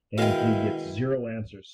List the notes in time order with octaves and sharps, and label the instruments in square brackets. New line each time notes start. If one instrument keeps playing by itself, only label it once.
[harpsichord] B2 D#3 G#3 [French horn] E4 [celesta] F#4 [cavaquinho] F5 G5